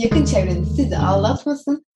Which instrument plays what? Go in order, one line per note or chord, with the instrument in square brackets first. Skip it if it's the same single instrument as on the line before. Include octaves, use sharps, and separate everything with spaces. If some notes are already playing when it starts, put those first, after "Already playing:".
[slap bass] A3
D#2 D3 G#3
F#2 D3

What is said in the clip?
yakın çevreniz sizi aldatmasın.